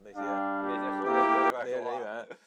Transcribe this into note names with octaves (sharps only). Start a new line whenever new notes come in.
G3 D4 G4 F5
G4
A#3 E4 G4